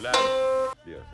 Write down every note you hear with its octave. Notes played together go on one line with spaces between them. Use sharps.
C4